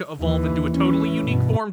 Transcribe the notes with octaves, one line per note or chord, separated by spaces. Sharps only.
D#2 E3
E3 C#4
G2 B2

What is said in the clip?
evolve into a totally unique form